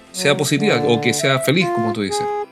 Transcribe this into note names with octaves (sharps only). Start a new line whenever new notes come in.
F#3
D3
E5
F4
G#4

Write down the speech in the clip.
sea positiva o que sea feliz, como tú dices?